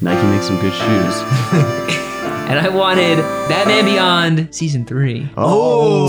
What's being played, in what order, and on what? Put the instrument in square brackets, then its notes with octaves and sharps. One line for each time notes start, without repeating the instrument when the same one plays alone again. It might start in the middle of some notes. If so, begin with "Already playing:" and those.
[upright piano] F3 C4 F4 [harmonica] D5
[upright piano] A2 A3 D4 F4
C3 G3 F4
D3 A3 F4
[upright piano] A2 G3 C4 [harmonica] A4 D5
[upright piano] C3 A3 C4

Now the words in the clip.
Nike makes some good shoes. And I wanted Batman Beyond season three Oh.